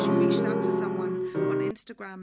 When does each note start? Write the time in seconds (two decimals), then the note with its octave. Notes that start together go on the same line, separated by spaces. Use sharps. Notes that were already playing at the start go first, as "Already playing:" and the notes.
Already playing: C2 C3 F3 G#3 C#4
0.11 F4
0.36 A#4
0.61 F#4
1.35 C3 D#3 G3